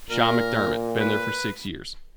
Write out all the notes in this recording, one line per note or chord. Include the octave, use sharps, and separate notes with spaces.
A#2 A#4
B4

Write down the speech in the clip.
Sean McDermott been there for six years.